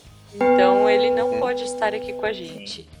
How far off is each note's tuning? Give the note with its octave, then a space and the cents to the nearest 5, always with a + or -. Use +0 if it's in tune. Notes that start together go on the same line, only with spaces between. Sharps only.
B3 +25 B4 +0 G5 +35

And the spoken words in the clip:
Então ele não Uhum. pôde estar aqui com a gente.